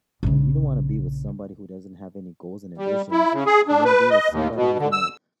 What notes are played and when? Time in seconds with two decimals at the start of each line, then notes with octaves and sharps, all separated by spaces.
0.23 A#1 C#3
2.78 G3
3.11 E4
3.33 C#3
3.46 G#4
3.68 D4
3.85 B4
4.10 D#5
4.31 D#2
4.55 B2
4.79 D3
4.92 E6